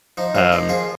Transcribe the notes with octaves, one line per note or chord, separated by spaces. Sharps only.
F3 D#4
F3 F4
A#3 D#4
F3 F4 G#4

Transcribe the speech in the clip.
um,